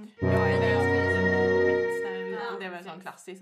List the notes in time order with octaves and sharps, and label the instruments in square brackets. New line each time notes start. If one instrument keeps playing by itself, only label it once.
[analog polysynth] F#2 B2 [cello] A#4